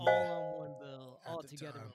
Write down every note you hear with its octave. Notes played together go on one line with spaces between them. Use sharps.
C5 D#5 F5 G#5